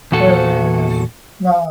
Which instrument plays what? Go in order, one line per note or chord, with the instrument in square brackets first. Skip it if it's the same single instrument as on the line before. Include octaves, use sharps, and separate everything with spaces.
[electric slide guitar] E2 A#2 F#4 A4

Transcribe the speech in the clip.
えー、まあ、